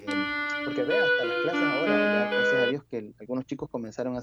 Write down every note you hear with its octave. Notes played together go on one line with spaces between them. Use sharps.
D4
B4
F4
D4
G#3
B4